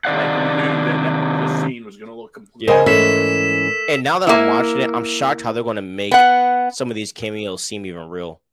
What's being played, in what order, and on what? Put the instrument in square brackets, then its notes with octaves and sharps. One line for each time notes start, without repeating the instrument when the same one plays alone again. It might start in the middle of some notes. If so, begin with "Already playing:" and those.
[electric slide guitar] C3 D#3 D4 D5 F5 F#5
[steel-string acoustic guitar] C#3 [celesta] A#4 [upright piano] C5 D#5 G#5
[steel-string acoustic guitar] G#2 E3 C#4 [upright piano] A3 [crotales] E6 B6 E7
[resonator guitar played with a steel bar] A#3 E4
B3 F#5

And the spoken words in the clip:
Like you knew that, that the scene was going to look completely Yeah. different. And now that I'm watching it, I'm shocked how they're going to make some of these cameos seem even real.